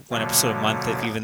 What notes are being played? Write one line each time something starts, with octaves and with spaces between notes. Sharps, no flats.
B2 D3 F3 F#3 A3 A#3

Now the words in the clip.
one episode a month, if Yeah. even